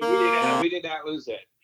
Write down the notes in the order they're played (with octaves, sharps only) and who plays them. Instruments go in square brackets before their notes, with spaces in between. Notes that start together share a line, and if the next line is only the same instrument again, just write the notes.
[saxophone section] A#3
C3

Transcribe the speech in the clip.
We did. We did not lose that.